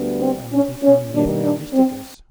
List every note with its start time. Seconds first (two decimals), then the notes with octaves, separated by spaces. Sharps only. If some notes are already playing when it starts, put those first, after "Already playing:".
Already playing: D2 D3 G3 B3
0.22 C4
0.52 C#4
0.82 C#4
1.13 G2 D#3 G3 A#3 D4
1.43 D4
1.73 C4